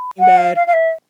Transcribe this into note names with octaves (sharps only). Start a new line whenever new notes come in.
F#5
F5
F5
F5
E5